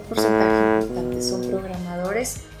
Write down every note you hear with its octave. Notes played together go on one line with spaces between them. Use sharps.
A2
B2